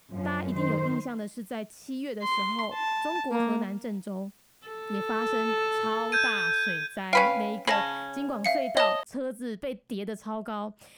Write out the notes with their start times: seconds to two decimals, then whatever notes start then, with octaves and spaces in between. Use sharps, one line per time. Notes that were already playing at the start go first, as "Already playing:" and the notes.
0.13 F#2 F3 C#4
0.52 D#3 C5
2.22 C6
2.74 A5
3.31 A#3
4.67 A4
6.12 G6 G#6 D#7
7.13 C#4 B4 F5 G5
7.67 C#3 C#4 A5 A#6 F#7
8.44 E5 F5 C#7
8.77 C#5 D#5 A5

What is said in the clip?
大家一定有印象的是，在七月的时候，中国河南郑州也发生超大水灾，那一个京广隧道车子被叠得超高，